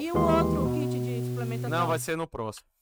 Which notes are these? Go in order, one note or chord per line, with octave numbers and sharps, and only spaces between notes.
D#2 E3 G#3 G4 C6
B2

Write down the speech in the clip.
E o outro kit de suplementação? Não, vai ser no próximo.